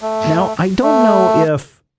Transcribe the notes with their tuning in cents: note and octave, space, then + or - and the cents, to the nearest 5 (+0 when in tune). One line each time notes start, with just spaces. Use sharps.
A3 -5
A3 +0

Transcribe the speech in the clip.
Now, I don't know if,